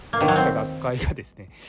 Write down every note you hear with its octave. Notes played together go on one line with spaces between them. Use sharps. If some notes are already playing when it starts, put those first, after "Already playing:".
A#3
D#3
F#3
C4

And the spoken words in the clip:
やってた学会がですね